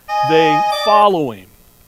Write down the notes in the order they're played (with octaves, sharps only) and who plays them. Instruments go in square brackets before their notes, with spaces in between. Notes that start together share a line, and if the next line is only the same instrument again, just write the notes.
[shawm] D#5 [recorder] G#5
[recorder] D5 [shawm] D6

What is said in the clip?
they follow him.